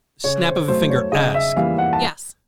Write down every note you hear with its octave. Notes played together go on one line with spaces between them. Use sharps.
C#3 C#5
C5
F#3 A3 C5
C#5
C#3 D#5
E5
E3 G3 A#3 F5
F#5
A5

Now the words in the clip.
snap of a finger esque, Yes.